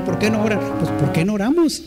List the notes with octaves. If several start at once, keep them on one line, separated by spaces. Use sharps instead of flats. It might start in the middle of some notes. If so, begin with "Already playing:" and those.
Already playing: F#3 C4
A#2
A#2
G#3
C#4
G#2
G#2
F#3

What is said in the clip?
¿Por qué no oran? Pues ¿por qué no oramos?